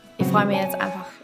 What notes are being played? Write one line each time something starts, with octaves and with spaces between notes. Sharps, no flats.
C#3 F#3 B3 C4
C#5 G#5 A5